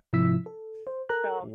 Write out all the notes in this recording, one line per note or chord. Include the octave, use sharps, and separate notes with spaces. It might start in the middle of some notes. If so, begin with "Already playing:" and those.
G#2 C3 F3 E4 E6 B6
A4
C5
A4 A#4 A#5 F#6